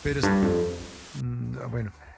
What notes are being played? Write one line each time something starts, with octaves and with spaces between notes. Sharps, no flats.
F2
G2
F2